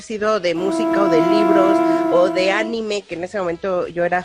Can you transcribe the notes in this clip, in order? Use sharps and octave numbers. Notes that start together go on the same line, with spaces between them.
E4 F4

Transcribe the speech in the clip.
sido de música o de libros o de anime, que en ese momento yo era